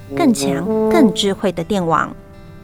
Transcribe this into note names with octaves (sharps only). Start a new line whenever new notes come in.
C#3
C#3
A3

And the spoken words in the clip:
更强、更智慧的电网。